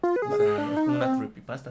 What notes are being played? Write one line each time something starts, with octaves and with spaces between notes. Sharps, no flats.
F4
B4
G#4
G#4
D4
D#4
D4
C4